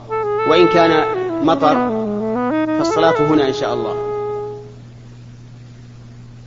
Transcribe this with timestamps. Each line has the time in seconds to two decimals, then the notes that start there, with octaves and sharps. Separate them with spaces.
0.09 A4
0.24 G#4
0.39 A4
1.14 F#4
1.30 E4
1.45 C#4
1.60 C#4
1.70 C#4
1.74 B3
1.89 A3
2.05 G#3
2.20 A3
2.36 B3
2.51 D#4
2.66 D#4
2.81 E4
2.91 A4
2.96 G#4
3.08 B4
3.16 A4
3.36 G#4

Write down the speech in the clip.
وإن كان مطر فالصلاة هنا إن شاء الله.